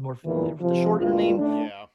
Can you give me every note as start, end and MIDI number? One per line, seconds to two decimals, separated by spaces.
0.25 0.48 40
0.25 0.48 46
0.25 0.48 51
0.25 0.48 52
0.61 0.96 48
0.61 0.96 53
0.99 1.36 38
0.99 1.36 43
0.99 1.36 46
0.99 1.36 65
1.37 1.63 45
1.37 1.63 62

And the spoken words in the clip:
more familiar with the shorter name. Yeah,